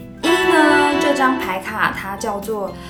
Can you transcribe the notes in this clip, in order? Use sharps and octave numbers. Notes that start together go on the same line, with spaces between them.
E4 F#4 A5 B5